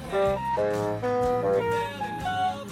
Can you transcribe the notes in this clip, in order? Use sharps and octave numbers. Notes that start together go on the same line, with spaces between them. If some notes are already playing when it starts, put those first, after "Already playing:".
G3
A#5
G#2
B3
G2
A#4
G#5
F#5